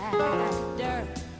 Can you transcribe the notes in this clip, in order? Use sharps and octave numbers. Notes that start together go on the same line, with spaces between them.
G#4
D4
C#4
F3
A#3